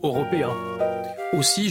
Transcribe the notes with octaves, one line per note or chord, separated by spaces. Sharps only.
F#2 A#2 A#4 G5
C#6
B4 D#5 G5
G4 F5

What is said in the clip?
européen. Aussi,